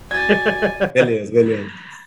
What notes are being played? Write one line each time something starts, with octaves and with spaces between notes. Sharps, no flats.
F#4 D5 G#5 G#6 A6